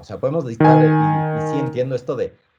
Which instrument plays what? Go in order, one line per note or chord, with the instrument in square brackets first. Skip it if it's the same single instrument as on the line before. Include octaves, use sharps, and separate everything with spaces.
[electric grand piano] D#3 G#5